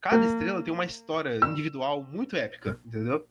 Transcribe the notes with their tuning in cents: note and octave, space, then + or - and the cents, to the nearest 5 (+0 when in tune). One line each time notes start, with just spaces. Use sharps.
A#3 -30
E6 +25